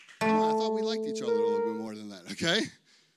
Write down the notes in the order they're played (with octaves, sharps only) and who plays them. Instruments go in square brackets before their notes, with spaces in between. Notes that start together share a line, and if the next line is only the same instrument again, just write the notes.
[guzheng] A3
[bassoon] A#4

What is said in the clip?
Come on, I thought we liked each other a little bit more than that, okay?